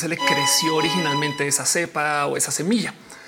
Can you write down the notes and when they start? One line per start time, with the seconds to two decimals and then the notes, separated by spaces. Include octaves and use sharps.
0.20 C#4 G#4 B5
0.77 C#4 G#4 B5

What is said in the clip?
se le creció originalmente esa cepa o esa semilla.